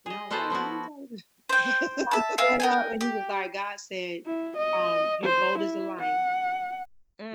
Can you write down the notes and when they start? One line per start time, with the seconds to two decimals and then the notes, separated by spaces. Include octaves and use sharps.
0.06 G#4 D#5
0.30 B3 F4 F#4 A4 C5
0.50 F3 B3 E4 F#4
1.49 C5 G5
2.11 E5 A5
2.38 A#4 E5 F5 G#5
2.60 A#4 G5 G#5
3.01 G4
4.26 E4
4.57 D#5
5.24 C5
5.58 E4
6.00 F#5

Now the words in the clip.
And I was like, Who are you talking to? I stood up and he was like, God said, um, You're bold as a lion. Mm.